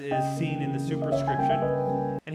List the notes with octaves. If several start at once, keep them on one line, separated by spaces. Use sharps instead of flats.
C#3 D#5 G5
E3 A#3
C#3
E3 A#3
D#5
C#3 C#5 E5
G#5
G3 A#3 C#4 G5
E5
C#3 B4 D#5
G3 A#3 C#4